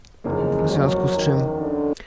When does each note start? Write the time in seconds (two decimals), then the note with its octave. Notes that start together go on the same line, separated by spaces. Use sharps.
0.24 F#1 E2 C#3 F3 G#3 A#3
0.70 F#3
1.16 D#3
1.61 D3